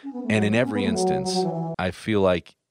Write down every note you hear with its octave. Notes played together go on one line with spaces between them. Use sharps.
C#4
B3
A3
F#3
B3
C#4
B3
A3
F#3
F#3
F#3
E3
E3